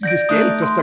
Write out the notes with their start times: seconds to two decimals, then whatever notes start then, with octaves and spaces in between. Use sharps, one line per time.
0.03 D5 F#5 G6 A#6 D7
0.29 A3 D#4 D#6 F#6
0.62 C6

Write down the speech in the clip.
dieses Geld, das da